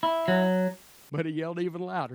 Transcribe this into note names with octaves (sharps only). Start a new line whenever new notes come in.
E4
F#3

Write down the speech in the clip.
But he yelled even louder.